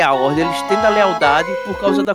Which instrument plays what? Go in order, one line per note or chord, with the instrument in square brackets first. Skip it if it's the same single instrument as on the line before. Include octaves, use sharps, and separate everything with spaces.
[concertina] F#4 [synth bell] A5 A#5
[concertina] C#4 [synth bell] F5 B5
[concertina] A3 E5 G#5
[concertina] A#4 D5 [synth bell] C#7
[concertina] B4 [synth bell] C5
[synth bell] C#4 G#4